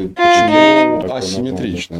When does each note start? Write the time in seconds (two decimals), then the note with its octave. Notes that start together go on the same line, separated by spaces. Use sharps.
0.18 F4
0.50 D#4